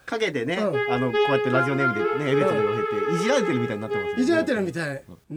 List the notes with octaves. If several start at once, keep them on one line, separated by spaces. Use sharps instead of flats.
G#4
G#4
F4
F4
G#4
A4
G#4
A4
G#4
A4
G#4
A4
G#4
A4
G#4
A4
G#4
A4
G#4
G#4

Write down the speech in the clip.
影でね、うん。あのこうやってラジオネームでね江別の洋平っていじられてるみたいになってますもんね。いじられてるみたい。うん。